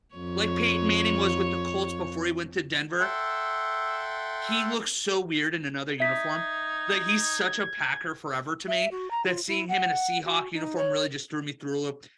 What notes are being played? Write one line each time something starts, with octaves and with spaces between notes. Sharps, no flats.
F2 C#5
A4 E5 F#5 G5 C6
D#4 E5 G#6 B6
E5
F#4
A#5
F4
E4
F#5
F#4
D#4
C#5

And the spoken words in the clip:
like Peyton Manning was with the Colts before he went to Denver. He looks so weird in another uniform. Like he's such a Packer forever to me that seeing him in a Seahawk uniform really just threw me through a loop.